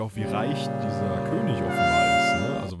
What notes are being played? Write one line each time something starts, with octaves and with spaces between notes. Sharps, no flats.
A#2 C#3 G3
F5